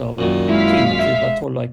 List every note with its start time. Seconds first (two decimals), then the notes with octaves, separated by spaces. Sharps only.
0.18 F#2 A#2 D#3
0.48 G#3 E4 F5 B6
0.99 E5